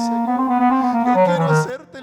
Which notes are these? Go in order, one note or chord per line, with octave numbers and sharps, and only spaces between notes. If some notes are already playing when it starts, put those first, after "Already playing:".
Already playing: A#3
B3
C4
B3
B3
C4
B3
A#3
B3
F#3
F3
E3
D#3